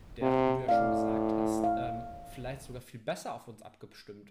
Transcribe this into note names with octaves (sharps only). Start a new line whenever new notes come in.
C3
A2 D5 F5
F5